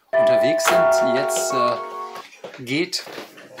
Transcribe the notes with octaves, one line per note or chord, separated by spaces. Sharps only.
G4 E5 B5 C6 A6
A#3 F#4 G#4 E5 G5 F6
C#6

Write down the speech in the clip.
unterwegs sind. Jetzt äh, geht